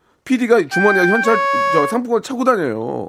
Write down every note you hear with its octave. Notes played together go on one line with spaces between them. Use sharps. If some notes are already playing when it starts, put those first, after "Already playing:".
G5
C#5